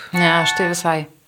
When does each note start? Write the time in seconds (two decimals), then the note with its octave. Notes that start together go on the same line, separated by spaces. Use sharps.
0.15 F#5 A5 C#6